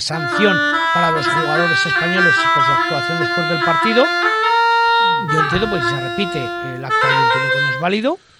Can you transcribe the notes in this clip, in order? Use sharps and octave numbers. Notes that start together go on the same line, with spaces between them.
F4
D4
E4
F4
E4
F4
G4
G4
F4
G4
E4
E4
F4
F4
E4
F4
F4
A4
A#4
A4
G4
F4
F4
A4
C5
A#4
C5
C5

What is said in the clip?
sanción para los jugadores españoles por su actuación después del partido. Yo entiendo, pues si se repite el acta, yo entiendo que no es válido.